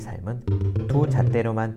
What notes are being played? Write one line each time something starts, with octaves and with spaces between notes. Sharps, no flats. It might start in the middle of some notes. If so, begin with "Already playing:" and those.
Already playing: A2
G2
G2
A2
C3
C3
B2
A2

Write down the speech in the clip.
삶은 두 잣대로만